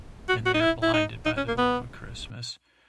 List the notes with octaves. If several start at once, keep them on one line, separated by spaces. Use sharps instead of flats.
F#4
F#4
D#4
E4
E4
D#4
D#4
C#4
A#3
B3